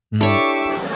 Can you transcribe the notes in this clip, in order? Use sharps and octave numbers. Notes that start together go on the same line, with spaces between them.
D4 E4 G4 A4 C#5 E5 C#6 D6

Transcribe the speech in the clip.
嗯，